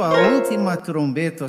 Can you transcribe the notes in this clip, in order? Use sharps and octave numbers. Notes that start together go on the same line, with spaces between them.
F4 A#4 C5 C#5 E5